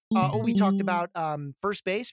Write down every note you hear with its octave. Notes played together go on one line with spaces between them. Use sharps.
A3
C#3
A#2
A#3
G3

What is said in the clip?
Uh, oh, we talked about um, first base.